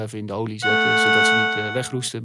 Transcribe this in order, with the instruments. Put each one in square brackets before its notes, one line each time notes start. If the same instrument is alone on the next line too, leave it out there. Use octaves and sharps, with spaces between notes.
[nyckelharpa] A3 F#5